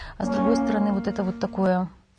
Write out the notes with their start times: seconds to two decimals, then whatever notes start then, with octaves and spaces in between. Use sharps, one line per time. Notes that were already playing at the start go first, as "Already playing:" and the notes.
0.23 A#3 C#4
0.46 A#3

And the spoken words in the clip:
а с другой стороны вот это вот такое